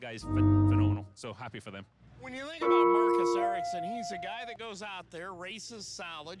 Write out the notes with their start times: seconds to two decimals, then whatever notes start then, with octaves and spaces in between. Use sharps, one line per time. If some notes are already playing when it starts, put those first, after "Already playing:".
0.21 G1 D#4
2.61 F4 A#4 B5 C#6 E6 C#7
3.37 F5